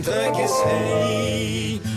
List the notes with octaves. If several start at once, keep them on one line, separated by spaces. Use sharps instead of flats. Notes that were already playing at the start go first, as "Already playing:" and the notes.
A3
A2 D4
F4
A3 G4
C5
D#3
F2
F2 D#5
F2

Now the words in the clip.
Dreck ist hey?